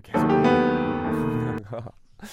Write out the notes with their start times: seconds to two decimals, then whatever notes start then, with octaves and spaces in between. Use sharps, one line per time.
0.14 D#2 D#3 F#3 A3 A4
0.30 G4
0.44 B3
1.04 D#2 D#3 A3